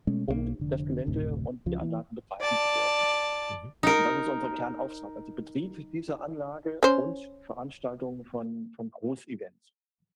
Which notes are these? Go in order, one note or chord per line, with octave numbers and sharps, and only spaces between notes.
B2 G#3 A3 C#4
B1 D#3 A#3
F1 D3
F#1 D2 A2 C3
C#2 C#3 F3
E3
D5 A5
D#4 A#4
C#4 C5